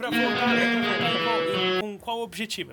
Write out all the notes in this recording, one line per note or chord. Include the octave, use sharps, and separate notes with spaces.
A#3
G#3
B3
A#3
G#3
E3
F#3